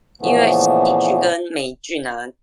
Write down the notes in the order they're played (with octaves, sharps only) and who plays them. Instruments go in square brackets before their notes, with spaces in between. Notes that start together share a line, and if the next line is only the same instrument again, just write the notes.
[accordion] A#2 C#3 E3 F3 A3 B3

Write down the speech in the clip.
因为细菌跟霉菌啊